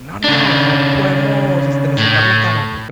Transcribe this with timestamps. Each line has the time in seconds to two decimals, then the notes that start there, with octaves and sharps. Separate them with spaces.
0.24 C#3 D4
1.98 A2